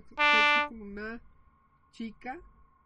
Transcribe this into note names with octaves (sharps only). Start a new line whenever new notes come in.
D4